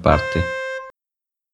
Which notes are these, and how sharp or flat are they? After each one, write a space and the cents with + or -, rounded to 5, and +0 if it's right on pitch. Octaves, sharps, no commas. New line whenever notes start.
C5 +10